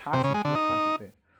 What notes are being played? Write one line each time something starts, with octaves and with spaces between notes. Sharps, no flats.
C3
C#3
G#3
D3
D#4